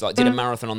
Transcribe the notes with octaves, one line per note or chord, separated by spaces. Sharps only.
B3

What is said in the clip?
like did a marathon on